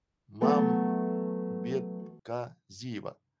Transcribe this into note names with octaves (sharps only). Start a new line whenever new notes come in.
E3 F#3 A3 B3 A4 B4